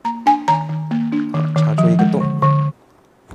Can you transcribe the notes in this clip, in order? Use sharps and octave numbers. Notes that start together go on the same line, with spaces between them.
A#3 A#5
D4 G#5
D#3 A#5
D#3
A#3
D4
D#3
D#3
F3
G#3
D3
D3